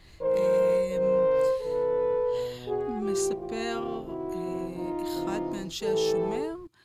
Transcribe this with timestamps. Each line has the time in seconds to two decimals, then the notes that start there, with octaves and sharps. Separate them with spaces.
0.21 A2 E3 A#4 C5
0.91 C3 D#3 A#4 C5
1.61 C3 E3 A4 B4
2.32 B2
2.66 F#4 G#4
3.02 A2 E3 F4 G4
3.37 F4 G4
3.72 C3 D#3
4.07 E4 F#4
4.42 C3 E3
4.77 D#4 F4
5.12 C3 E3
5.82 A2 E3 G4 A4